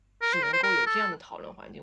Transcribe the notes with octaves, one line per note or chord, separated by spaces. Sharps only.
A#4
C5
A#4
C5
A#4
A4